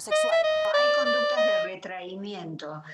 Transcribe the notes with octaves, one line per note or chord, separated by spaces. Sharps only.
D#5
E5
D#5
D5
D5
D#5